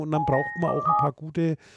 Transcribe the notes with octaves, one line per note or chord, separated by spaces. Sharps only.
G#5
A#6
D#5 D6
G#5 D6 D#6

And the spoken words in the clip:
Und dann braucht man auch ein paar gute